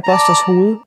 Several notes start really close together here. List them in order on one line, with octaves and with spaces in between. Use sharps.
A#5 A5 D5